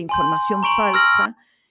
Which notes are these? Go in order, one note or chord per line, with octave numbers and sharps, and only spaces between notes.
G#5 C6 G6
A#5 C#6 D7 F#7
E6 F6 A#6 F#7